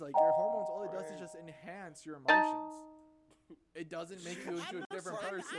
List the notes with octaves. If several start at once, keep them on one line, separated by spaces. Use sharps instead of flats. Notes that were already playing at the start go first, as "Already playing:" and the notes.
D#5 F#5 G5 A#5
D#4 A5